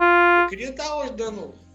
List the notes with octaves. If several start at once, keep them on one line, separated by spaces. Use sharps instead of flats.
F4